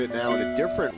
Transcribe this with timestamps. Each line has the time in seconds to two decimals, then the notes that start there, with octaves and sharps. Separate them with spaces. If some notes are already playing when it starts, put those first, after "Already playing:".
Already playing: B3 F#4
0.10 D5
0.27 B3 F#4 D5 E5
0.54 E5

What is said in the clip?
it now in a different